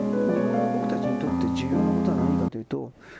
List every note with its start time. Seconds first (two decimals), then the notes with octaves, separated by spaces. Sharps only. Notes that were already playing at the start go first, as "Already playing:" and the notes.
Already playing: B2 G#3 C#4 D5
0.13 B4
0.29 D5
0.36 B2 C#5
0.54 F5
0.57 D5
0.81 G#3 C#4
1.03 D5
1.27 F2
1.72 F3 G#3
2.18 F2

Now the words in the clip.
日本の僕たちにとって重要なことは何かというと、